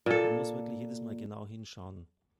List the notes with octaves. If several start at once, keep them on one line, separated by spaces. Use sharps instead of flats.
A#2 A4